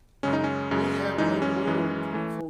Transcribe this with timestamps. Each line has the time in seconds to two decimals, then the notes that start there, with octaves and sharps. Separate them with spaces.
0.23 F#2 C#3 G#3 C#4
0.33 D#4
0.44 C#4
0.71 F#2 C#3 G#3
1.18 F#2 E3 G#3 D#4
1.42 C#4
1.66 F#2 E3 G#3
2.13 E3 A3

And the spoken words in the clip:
We have no word for